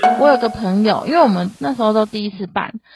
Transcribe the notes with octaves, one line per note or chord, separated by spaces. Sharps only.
A3 A#3 F#5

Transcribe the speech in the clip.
我有个朋友，因为我们那时候都第一次办，